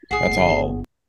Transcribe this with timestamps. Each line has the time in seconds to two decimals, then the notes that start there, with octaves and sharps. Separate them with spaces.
0.11 A#1 F#4 G#4 C7
0.27 G1 E4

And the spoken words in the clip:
that's all